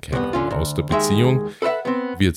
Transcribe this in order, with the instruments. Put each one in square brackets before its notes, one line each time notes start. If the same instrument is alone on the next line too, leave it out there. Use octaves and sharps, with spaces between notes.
[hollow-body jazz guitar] C2 B3
D3 C#4 F4
D2
D#2 D#3 G#3 E5
A4 B4 C5 E5 F#5
B3 C4